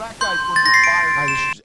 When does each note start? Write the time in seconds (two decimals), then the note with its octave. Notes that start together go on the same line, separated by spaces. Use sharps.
0.21 C6 G6
0.56 A6
0.66 A#6
0.74 C7
0.84 D7
1.28 E7